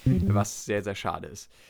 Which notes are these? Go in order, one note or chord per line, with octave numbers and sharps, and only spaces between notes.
C3
F#3
F2
G3
G#2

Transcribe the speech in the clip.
was sehr, sehr schade ist.